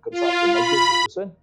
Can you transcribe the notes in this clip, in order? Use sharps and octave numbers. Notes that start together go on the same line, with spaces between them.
F4
B5